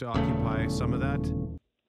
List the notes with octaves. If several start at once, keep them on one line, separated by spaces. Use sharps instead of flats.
D#1 E2 C#3 A3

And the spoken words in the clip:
to occupy some of that?